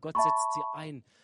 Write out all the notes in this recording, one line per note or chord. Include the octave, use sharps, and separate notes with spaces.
E5 A5 B5 C#6